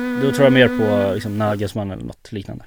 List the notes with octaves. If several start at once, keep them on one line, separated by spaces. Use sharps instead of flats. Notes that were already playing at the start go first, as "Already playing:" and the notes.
Already playing: B3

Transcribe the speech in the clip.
Då tror jag mer på liksom Nagelsmann eller något liknande.